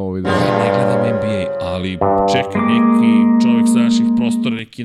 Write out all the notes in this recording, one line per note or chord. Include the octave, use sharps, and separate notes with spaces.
G2 C#3 F3 B3
G2
G#3 A#3 D6